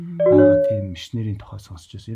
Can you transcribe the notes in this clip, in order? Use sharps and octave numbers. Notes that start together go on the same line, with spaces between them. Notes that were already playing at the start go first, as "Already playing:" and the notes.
D5
F#4
D4
C#5